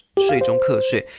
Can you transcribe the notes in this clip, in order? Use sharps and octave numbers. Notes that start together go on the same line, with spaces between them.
G4
F5
C5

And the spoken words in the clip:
税中课税。